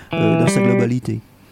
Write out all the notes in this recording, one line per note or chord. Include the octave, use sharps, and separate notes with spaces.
E3
G3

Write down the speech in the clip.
dans sa globalité.